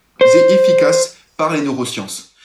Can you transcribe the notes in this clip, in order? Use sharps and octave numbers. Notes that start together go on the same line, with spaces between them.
C5